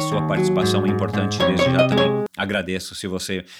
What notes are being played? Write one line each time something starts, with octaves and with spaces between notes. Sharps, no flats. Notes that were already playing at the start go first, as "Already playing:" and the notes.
Already playing: D#3 C#5
D#2
F#3
G#2
G#2
G#2
F2 C#5
C#5
C3
D#5
G#3
C#5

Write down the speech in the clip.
sua participação é importante, desde já também agradeço se você